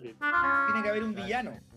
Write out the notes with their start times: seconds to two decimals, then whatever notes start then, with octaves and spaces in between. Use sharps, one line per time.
0.22 D4
0.32 F4
0.43 C#4